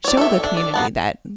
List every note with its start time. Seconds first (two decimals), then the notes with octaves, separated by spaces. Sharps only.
0.04 C#5 D5
0.17 A4 E5
0.44 D4
0.57 D5
0.74 A#3 B3 A5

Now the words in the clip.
show the community that